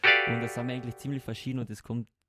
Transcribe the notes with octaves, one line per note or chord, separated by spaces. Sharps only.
F#4 G4 A4 B4 D5 F5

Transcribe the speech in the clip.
Und das haben wir eigentlich ziemlich verschieden und das kommt